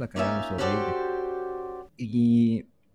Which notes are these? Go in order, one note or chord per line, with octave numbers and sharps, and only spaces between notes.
A#3 C#4 D#4 F4 E5 G#5
C#4 F#4 G4 A4 C5 D5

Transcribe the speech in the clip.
la cagamos horrible. Y